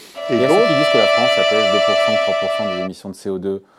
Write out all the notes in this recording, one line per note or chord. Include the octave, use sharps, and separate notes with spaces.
D5 E5